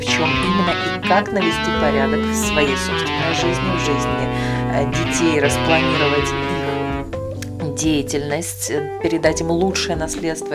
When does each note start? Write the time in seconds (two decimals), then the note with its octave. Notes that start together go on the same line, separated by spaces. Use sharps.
0.08 B2
0.25 C3
0.42 F3
0.67 F#3
1.04 G#3
1.41 A3
2.42 G#3
2.67 F#3
2.92 E3
3.06 D3
3.18 C#3
3.30 D3
3.43 C3
3.68 B2
4.93 B2
5.06 C3
5.19 B2
5.44 B2
5.69 C3
5.94 C#3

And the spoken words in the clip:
в чем именно и как навести порядок в своей собственной жизни, в жизни э, детей, распланировать их деятельность, передать им лучшее наследство